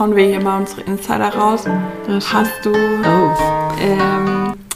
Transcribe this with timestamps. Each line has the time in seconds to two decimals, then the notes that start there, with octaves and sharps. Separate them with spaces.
0.18 G#4 D#5
0.33 D4 G4
1.32 G3 B3 G#4
1.66 D3 E3 F#3 D4 A5
2.30 C5
2.45 A5
2.74 A4
3.03 D#4
3.39 D#3
3.99 F#4
4.27 B3